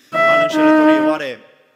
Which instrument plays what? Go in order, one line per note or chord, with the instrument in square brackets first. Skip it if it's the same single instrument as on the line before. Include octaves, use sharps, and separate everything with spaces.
[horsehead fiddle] E5
D#4